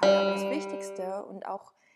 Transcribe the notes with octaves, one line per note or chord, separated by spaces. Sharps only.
G3